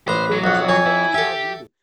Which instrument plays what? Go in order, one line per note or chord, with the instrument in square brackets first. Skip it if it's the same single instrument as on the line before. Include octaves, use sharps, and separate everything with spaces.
[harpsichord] A1 A#5 [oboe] B4 [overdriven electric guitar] C5
[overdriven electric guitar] F#3
[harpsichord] B1 F2 [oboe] F#5
[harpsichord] F2 C#5 [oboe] G#5
[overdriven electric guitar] E4 E5
[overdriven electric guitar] G4 [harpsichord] A4 E5